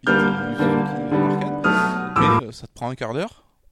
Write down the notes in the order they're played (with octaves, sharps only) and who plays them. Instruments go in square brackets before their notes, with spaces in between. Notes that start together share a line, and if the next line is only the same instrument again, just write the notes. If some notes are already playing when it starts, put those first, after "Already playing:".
[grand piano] D3 G3 A#3 F6 G6
D3 G3 A#3
D3 G3 B3
B2 F#3 A3 D#6 F6
A2 F3 A#3 D6 E6